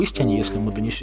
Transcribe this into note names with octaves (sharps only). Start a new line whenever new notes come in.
G2